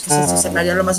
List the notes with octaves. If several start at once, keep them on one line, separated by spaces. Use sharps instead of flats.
D3
F2
F2
F#2
F2